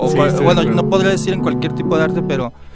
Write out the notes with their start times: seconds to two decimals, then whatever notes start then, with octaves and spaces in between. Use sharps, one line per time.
0.01 D#3 F#3
0.25 D3
0.39 C#3
0.47 D3 A3
0.71 C#3
0.93 B2 D3
1.39 B2
1.85 F#3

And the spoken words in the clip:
O sí, cual- estoy de bueno, no podría decir en cualquier tipo de arte, pero